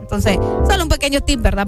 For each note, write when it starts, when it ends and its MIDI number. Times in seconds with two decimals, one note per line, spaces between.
0.25 0.76 57
0.25 0.76 60
0.25 0.76 62
0.25 0.76 65
0.25 0.76 67
0.25 0.76 71